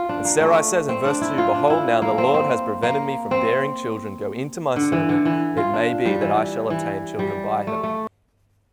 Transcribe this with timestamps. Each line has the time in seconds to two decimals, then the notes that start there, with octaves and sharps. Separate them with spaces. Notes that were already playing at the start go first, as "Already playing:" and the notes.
Already playing: F4
0.09 D4
0.25 A#3
0.40 A3
0.89 C4
1.05 D4
1.21 E4
1.38 F4
1.54 D4
1.70 E4
2.02 A#3
2.18 C4
2.34 C4
2.83 A#3
3.31 C4
4.76 D3
4.92 E3
5.09 D3
5.25 E3
5.57 F4
5.74 D4
6.05 G3
6.21 E3
6.70 E3
7.19 G3
7.67 A3
7.83 A3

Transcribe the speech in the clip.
And Sarai says in verse 2 Behold, now the Lord has prevented me from bearing children. Go into my servant. It may be that I shall obtain children by her.